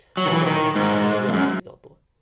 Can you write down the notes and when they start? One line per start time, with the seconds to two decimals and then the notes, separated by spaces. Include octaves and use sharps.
0.17 F#3
0.25 D#3
0.32 E3
0.46 D#3
0.75 G#2
1.29 E2
1.33 F#2